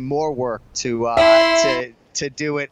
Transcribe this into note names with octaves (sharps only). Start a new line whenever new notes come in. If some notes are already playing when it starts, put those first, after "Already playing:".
E4 E5 C6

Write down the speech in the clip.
more work to uh, to to do it.